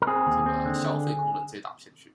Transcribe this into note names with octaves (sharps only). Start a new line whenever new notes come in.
A#4
C4 G#4
D#2
C4
D3